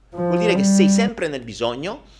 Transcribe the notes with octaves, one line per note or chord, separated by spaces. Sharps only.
F3
G3